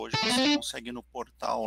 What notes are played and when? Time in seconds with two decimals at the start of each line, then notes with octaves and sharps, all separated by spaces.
0.15 A4
0.23 A3
0.30 B3
0.38 C4
0.45 D4